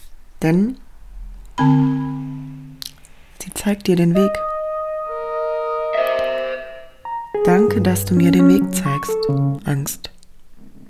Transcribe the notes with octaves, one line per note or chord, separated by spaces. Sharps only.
D3 C4 B5
D#5
A#4
C5 E5
A#5
G#4
G#4
G2
C#4
C#4
F#3
C#6
A4
C#3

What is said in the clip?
denn sie zeigt dir den Weg. Danke, dass du mir den Weg zeigst, Angst.